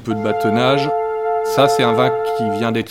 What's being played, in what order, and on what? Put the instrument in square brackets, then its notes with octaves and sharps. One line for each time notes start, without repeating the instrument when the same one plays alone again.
[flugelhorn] A4 [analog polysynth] F5